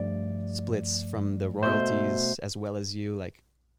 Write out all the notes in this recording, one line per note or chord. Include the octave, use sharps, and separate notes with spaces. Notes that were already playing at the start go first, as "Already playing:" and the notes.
Already playing: G2 F3 A3 D5
B2 A3 C5